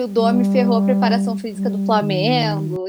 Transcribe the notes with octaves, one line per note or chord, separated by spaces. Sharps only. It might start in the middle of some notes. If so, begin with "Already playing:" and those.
G3
G3
D#3